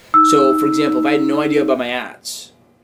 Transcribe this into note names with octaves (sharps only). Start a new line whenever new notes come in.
D#4 E6